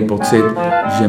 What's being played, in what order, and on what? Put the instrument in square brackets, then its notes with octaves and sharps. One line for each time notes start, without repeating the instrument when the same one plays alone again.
[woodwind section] F#3 G#3 B3 G5 G#5
A3 F4 G4 A4
F3
F4 B4 F5 A5
G3 G#3 C4